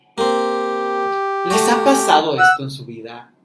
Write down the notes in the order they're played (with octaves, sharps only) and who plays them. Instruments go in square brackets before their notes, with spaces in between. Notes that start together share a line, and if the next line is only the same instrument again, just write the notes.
[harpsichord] A#3 C4 [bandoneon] G4
[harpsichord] A3 F#4
[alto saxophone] F#5 [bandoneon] E6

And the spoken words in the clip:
¿Les ha pasado esto en su vida?